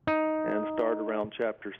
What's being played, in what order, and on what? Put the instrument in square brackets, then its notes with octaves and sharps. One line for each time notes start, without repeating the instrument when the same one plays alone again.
[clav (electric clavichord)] D#4